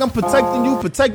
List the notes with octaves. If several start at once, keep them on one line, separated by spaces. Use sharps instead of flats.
F3 G#3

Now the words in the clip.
I'm protecting you. Protect